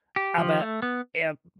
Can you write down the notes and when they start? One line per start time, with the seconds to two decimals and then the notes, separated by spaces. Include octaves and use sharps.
0.16 G4
0.38 F3
0.60 A3
0.82 B3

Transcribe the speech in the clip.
Aber er